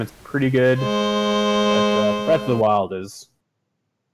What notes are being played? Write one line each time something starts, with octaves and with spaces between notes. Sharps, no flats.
G#3 C5